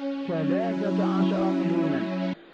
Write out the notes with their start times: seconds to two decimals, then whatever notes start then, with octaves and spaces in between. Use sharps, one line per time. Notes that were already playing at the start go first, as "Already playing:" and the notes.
Already playing: C#4
0.27 F#3
0.61 E4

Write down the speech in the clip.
ثلاثة عشر مليونا